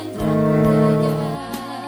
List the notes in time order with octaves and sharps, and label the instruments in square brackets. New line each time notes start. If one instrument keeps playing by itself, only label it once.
[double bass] D#3 A3